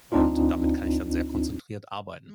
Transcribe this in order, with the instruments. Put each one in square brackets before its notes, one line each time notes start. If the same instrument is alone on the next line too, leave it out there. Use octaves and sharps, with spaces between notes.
[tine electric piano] D2 C4 D4 D#4 F4